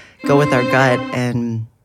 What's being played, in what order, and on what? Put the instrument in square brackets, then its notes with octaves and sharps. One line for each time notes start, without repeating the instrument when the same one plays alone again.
[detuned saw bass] C4 [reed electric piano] D4 [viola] C5